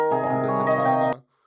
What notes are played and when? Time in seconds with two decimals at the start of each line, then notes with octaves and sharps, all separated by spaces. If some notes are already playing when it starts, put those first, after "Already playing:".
Already playing: D#3 A#4
0.11 C3 G#4
0.30 C3
0.48 G3 C#5
0.67 D#3 D#5
0.78 F5
0.85 C3 G5